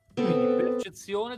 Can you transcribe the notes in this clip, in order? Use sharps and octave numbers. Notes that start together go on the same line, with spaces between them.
B3 C4 A4